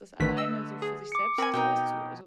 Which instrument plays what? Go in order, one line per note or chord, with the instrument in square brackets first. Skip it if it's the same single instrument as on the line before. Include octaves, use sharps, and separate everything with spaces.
[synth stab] A1 D#3 B6 [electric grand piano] D3 A3 B4
[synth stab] D#5 E6
G#4
[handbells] D6 C#7
[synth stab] C4 [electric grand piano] A#4 [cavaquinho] G#5 B5
[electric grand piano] B2 [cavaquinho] D#4 A#4 G5